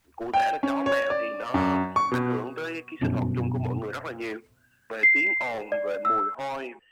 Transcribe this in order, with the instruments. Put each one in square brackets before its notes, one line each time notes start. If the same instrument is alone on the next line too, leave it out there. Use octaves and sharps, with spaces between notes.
[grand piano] G5
C#4
C#5
D5
F#2
C#6
B2
[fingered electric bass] G1 F#2 B2 C#4
[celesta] C7
D5
E6